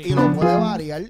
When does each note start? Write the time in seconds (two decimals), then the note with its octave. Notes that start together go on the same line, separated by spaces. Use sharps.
0.10 C#3
0.17 B3 D4
0.25 F3
0.41 F3 F4 G#4
0.58 A3